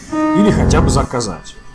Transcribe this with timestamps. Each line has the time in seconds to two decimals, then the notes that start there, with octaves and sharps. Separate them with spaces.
0.11 D#4
0.50 F1 B1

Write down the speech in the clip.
Или хотя бы заказать.